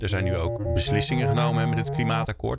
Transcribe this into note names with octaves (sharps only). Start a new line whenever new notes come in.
G#2
A#2
A#2
G#2
A#2
C#3
D#3
C#3
D#3
D#3
C#3
D#3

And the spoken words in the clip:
Er zijn nu ook beslissingen genomen met het klimaatakkoord.